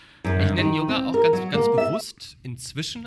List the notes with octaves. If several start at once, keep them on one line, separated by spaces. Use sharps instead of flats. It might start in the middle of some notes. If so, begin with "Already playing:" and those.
F#2
D#3
C4
A#4
F#3
A#3
E5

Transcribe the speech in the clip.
ich nenne ähm, Yoga auch ganz, ganz bewusst inzwischen.